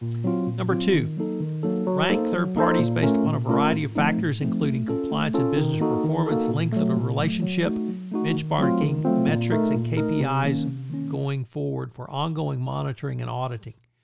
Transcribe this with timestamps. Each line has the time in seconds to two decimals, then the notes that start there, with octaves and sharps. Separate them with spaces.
0.01 A#2
0.24 F#3 C4 F4
0.47 A#2
0.70 F#3 C4 F4
0.94 D#3
1.17 F#3 A#3 D#4 A4
1.40 D#3
1.63 F#3 A#3 D#4 A4
1.87 F#3
2.09 A#3 D#4 A4 C5
2.32 F#3
2.56 A#3 D#4 A4 C5
2.79 A#2
3.02 A3 C#4 F4 A#4
3.25 A#2
3.49 A3 C#4 F4 A#4
3.72 A2
3.95 F3 A3 C4 D#4
4.17 A2
4.41 F3 A3 C4 D#4
4.64 A3
4.88 C#4 F4 A4
5.11 A3
5.34 C#4 F4 A4
5.57 D#3
5.80 A#3 D#4 F#4 A4
6.04 D#3
6.27 A#3 D#4 F#4 A4
6.49 A#2
6.72 F#3 A3
6.96 A#2
7.20 F#3 A3
7.42 F#3
7.65 A3 D#4 F#4
7.88 F#3
8.12 A3 D#4 F#4
8.35 D#3
8.58 F#3 A3 C4 F4
8.81 D#3
9.05 F#3 A3 C4 F4
9.28 A#2
9.51 A3 D#4 A#4
9.74 A#2
9.97 A3 D#4 A#4
10.20 C3
10.43 D#3 A#3 C#4
10.66 C3
10.90 D#3 A#3 C#4